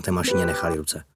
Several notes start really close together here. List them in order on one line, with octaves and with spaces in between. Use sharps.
C4 B4 G4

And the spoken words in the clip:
té mašině nechali ruce.